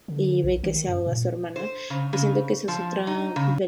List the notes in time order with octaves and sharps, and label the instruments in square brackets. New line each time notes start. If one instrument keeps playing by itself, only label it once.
[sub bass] D3
A#1
D#3
F#2
A#2
[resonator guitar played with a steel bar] C5
C#3
C#3
F3
D#4
C#3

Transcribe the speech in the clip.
y ve que se ahoga su hermana y siento que esa es otra de